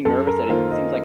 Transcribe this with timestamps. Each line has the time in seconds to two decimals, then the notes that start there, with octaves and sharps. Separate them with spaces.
0.05 F#2 A4
0.27 A#4
0.48 D#3 A#3 F4 C5
0.71 D#5